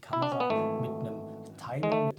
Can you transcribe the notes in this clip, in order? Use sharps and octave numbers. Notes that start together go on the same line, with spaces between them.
E4
D4
C#4
B3
G#1 F#2 E3 A3
G#3
A3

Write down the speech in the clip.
Kamera mit einem Timer, mit